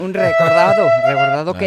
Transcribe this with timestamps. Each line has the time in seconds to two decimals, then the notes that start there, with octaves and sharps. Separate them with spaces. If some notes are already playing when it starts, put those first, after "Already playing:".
0.17 E5
1.04 F5
1.15 F5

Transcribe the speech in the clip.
Un recordado, recordado Vale.